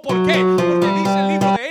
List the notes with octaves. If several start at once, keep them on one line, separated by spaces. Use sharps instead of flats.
F#3
F#3
F3
G3
G3
G3